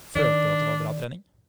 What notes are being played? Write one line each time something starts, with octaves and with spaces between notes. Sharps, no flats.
D#3 D4 D5